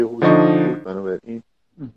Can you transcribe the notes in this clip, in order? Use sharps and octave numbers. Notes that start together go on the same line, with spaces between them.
D3 F3 D#4 D#5 C#6